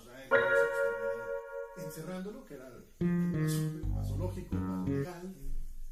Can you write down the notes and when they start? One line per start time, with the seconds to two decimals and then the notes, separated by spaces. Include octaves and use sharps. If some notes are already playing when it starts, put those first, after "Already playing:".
0.31 A#4 C#5 F6 F#6 G#6 A#6
3.01 F3
3.34 D#3
3.83 G1
4.52 F#2
4.87 C#3